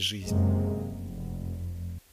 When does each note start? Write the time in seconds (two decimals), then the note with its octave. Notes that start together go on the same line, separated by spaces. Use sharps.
0.24 F#1 F#2 C3 G#3 A#3
0.88 F1